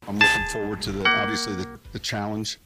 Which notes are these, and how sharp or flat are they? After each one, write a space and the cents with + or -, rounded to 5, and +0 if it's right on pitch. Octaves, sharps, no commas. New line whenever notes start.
G#4 -20 A5 +0
A#3 +0 F#5 +30